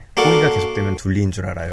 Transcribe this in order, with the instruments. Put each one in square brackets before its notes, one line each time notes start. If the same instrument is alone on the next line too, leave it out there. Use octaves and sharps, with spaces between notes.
[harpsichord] A#3 D4 F#4 A4 A#4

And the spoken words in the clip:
호의가 계속되면 둘리인 줄 알아요.